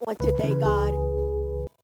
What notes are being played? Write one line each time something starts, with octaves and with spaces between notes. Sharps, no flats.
C#2 B4
C#3 E3
B4
C#2 G#4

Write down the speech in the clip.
on today, God.